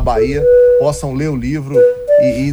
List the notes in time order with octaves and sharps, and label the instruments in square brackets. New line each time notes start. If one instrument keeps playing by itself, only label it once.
[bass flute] A4
B4
B4
D5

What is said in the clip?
Bahia, possam ler o livro e, e,